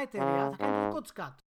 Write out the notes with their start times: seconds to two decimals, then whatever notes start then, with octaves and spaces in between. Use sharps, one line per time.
0.18 C#3
0.60 G#2